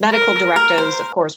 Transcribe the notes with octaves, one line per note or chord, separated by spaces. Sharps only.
A#4
A#4
C5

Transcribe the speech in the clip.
medical directives, of course,